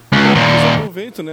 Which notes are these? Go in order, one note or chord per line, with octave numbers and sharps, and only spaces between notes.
C#2
D#2 A#2